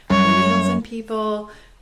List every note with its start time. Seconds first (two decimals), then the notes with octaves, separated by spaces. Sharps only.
0.10 F#2 G3 C#5